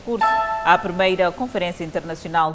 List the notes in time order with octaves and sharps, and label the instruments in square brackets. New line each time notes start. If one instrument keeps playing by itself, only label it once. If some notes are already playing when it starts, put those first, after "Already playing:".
[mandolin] E5 A5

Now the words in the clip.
curso a primeira Conferência Internacional